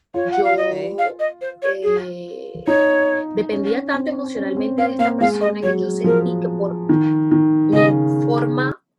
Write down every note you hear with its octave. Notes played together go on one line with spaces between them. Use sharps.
F4 C#5
F#5
F5
D#5
F5
D#5
C5
C#5
G#4
D#4 C#5
C#4
C4
C#4
C4
C4 F5
A#3 F5
G#3 F5
D#5
F#3 C#5
F3 A#4
D#3
D#3
C#3 D#5